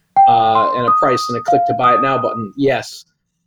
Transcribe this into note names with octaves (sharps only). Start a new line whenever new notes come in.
G5
C6
D#6
F5
D#6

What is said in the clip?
uh, and a price and a click to buy it now button, yes.